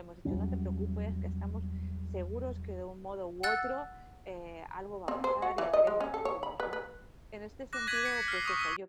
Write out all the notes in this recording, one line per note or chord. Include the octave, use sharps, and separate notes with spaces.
E2 F#3 G3 C#4
F#5 E6 F#6 A6
C4
C5
F#4
E3
D#5
G#3
C#4
A4
C#5
B5
B4
B4
D6 F#6 A#6
D6 F#6 G#6 B6 D#7 F#7
C#7
F6 C7
C#6 D#6
C#6 E6 B6